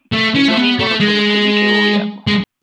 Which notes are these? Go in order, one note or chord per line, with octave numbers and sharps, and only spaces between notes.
A3
C#4
A3
B3
A3
G#3
G#3